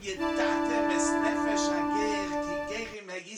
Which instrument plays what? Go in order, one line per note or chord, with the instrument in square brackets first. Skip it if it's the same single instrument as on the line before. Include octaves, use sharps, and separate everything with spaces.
[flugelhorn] D4 [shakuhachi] E4 [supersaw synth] D5 A5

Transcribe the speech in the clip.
yedatem es nefesh ki gerim